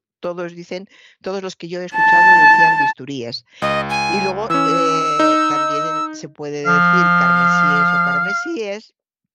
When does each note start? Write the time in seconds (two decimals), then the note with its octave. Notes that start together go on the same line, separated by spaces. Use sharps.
1.97 A5
3.62 C#2 D#5
3.90 G#5
4.50 E3 C#4 E6
5.19 D#4
6.65 F3 F5